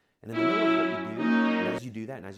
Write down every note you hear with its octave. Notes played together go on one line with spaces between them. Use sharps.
F#3 C#4 E4
F#3 A#3 C#4 D#4